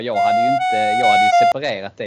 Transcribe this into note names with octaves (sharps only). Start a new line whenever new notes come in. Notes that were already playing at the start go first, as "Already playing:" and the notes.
F5
F#5
F#5
F5